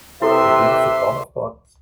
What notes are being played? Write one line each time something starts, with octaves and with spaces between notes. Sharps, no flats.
C3 E4 G4 A4 B4 E5 C6